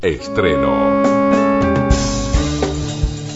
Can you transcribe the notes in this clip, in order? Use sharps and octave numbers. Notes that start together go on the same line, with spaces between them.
G#3 C#4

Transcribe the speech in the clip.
Estreno.